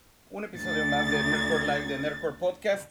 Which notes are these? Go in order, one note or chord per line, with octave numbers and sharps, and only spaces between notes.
D2 A6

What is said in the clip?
un episodio más de Nerdcore Live de Nerdcore Podcast.